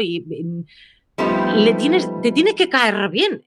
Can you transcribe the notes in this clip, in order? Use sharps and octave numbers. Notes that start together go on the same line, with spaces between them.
F3 G3 A3 B3 D#4 G4